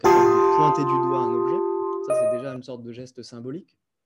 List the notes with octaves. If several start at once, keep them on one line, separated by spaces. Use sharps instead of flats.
F4 G4 A5 C6 D#6
D#5